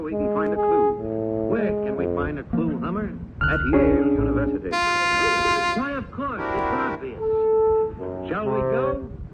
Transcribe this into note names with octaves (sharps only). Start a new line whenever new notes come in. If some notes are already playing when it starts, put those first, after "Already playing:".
G#3
G#4
A2
G#3
F2
F3 A#3
D#1 C2 D3 F6 F#6
C#4 D4 G#4
A#1 A2
F4
C4 D4 E4 F#4 G4 A#4
A4
F#2
C3